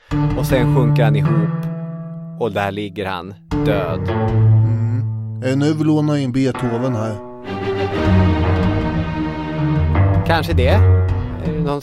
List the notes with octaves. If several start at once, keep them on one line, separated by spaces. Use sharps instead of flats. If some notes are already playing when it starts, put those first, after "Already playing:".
D3
D3
D3
E3
D3
B2
F#2
A2
A2
B2
F#2
E2
F#2
F#2
G2
E3
D3
E2
G2
E3
E2
F#2
B2
E3